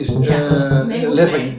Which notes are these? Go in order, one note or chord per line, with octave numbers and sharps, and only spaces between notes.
B2
C3
D#3
D#3
D3